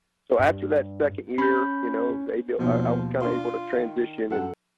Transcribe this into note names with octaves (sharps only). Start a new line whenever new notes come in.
G2
C#4 B5 G6
D#2 B2 F3
D4 F4 C6
D#3
F#2 A4 F#5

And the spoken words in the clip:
so after that second year, you know, was able, I, I was kind of able to transition and